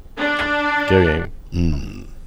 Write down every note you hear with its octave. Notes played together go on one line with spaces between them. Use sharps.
D4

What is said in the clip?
Qué bien.